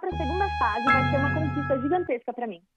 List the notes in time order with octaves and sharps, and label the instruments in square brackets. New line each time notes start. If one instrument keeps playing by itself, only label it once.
[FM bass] D#2 [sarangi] G#5
[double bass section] F#1 F2 C#3 [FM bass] B3 [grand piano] E6 G#6 C7